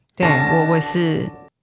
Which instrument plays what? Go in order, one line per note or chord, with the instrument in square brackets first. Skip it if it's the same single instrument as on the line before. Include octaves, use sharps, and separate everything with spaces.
[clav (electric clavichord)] D3 C#4 F#4 [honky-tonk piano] A5 [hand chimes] D6 A#6